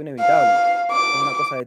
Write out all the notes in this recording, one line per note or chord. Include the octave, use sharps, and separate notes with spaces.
F5
D6